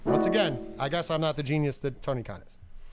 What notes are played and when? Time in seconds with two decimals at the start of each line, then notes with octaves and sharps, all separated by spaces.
0.06 G#3 A3 E4 F#4 D5 D#5